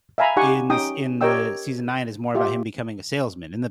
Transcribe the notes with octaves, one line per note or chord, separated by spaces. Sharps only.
E5 F5 G#5 A#5 B5
D#4 G4 F#5 G#5 C#6
C#4 D#4 G4 G5 D#6
G4 A#4 C#5 D#5 G5 E6
F4 G4 E5